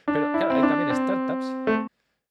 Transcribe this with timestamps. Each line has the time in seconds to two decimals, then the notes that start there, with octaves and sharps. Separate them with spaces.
0.08 D4
0.34 E4
0.50 C4
0.63 D4
0.90 C4
1.67 A3